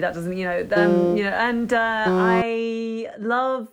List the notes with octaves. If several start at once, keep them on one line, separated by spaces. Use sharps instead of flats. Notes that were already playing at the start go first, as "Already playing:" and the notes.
F3
F#3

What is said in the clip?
That doesn't, you know, um, you know, and uh, I love.